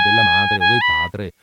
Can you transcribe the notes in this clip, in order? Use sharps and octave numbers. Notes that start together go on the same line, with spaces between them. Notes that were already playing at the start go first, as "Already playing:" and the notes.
Already playing: G#5
G#5
B5